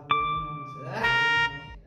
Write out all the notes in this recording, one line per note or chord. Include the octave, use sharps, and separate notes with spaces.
D6
A#4